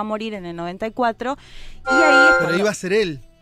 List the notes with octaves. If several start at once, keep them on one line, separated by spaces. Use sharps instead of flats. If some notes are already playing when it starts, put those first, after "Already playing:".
F4 A4 C5 G5 F6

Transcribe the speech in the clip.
a morir en el 94. Y ahí es Pero cuando iba a ser él.